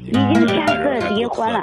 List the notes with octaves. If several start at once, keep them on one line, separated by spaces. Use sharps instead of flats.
G#2
A#3
G3
F5
F4